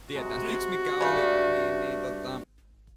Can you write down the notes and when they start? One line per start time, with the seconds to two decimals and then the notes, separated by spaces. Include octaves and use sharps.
0.15 C3 G#3 D#4 F#4
1.01 G2 C#3 A3 D5